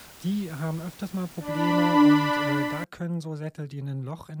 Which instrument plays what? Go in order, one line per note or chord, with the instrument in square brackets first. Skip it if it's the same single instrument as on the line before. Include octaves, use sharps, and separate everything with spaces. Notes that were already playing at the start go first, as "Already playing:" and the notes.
[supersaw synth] D4 B5